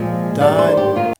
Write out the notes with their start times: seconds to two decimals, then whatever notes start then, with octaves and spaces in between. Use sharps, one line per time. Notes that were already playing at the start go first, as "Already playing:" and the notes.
Already playing: A#2 F3 G#3
0.40 G2 D#3 G3 D5
0.59 C5
0.77 G4
0.96 D#3 A#3 F4